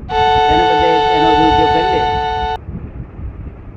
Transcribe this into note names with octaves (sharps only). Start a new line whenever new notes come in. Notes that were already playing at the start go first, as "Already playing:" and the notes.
A4 F#5